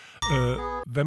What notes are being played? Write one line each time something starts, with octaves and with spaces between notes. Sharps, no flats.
A#1 A#5 D6 A#6
B3 G#4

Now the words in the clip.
Äh, wenn